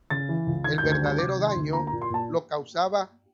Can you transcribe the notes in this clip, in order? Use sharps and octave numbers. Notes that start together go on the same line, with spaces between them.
C#3 A6
E3
C#2
D#3 G#6
G6
D2
G#6
G3
G6
C3 D6
D#3
C6
D2
A#3 A#5
A#5
A#2
C6
A#2 A5